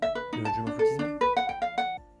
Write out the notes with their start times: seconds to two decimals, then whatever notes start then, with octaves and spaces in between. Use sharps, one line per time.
0.02 E5
0.15 B4
0.33 D#4
0.45 A5
0.67 D4
0.79 A4
0.99 D4
1.21 B4
1.37 F#5
1.49 G5
1.62 F5
1.78 F#5